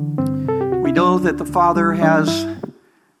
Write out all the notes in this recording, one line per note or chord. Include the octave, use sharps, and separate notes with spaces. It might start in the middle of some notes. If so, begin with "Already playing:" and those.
Already playing: D3 E3
G2 C4
C3 A4
G4
D2 F#4
E4
F#3 D4
D2
D2
G3
E3 D4
G2 E4